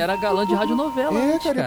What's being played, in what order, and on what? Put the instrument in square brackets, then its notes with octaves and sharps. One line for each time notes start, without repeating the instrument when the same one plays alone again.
[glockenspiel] A#5
[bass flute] G4 [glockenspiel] A#5
[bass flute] F4
[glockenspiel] C6
[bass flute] D4
D#4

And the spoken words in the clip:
era galã de radionovela. É, antes, cara, cara.